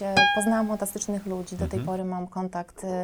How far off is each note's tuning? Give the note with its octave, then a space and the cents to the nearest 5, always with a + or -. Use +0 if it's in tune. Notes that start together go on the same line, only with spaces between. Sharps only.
G#5 -35